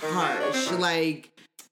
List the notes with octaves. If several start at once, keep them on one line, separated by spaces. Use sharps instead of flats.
D#3
D4 F4 F#4 A4
G#3 D4 D#4 F#4 C#5
C4
A#2 E3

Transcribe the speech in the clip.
harsh. Like